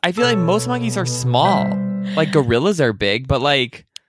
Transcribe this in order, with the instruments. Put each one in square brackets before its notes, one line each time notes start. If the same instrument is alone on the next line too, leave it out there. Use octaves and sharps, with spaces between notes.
[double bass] B2 B3 [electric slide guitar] A4 C#5
[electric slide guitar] G3 C5 E5